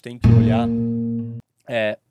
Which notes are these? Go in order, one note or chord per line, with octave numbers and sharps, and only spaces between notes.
A#2